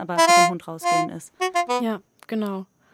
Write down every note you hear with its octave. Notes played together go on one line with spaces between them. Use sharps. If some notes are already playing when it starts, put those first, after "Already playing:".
E4
F4
F4
F#4
F4
B3